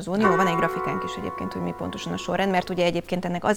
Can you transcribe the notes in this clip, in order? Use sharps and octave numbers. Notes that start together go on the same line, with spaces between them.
F4 F#4 A4 B4